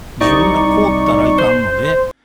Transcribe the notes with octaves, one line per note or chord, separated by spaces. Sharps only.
C2 D#4 D5 C#6
C5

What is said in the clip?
自分ら凍ったらいかんので